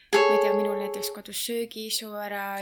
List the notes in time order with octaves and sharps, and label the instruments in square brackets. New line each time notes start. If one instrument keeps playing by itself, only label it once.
[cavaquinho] G#4 A4 C#5